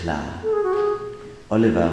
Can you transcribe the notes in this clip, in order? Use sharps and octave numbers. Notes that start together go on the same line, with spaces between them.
A4
G#4
F#4
G#4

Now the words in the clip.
klar. Oliver,